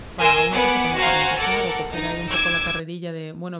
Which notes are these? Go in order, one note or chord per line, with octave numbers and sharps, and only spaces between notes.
A#4 G#5 C6 E6
B3 F#5 G#5 D6
F#4 C5 F5 G#5 A#5
A4 A#4 F#5 D6
D#4
D6 E6 G#6